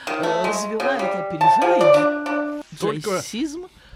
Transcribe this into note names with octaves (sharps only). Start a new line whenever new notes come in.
D#3
A3
G#3
C#3
G3
A5
F3
D5
D4
D4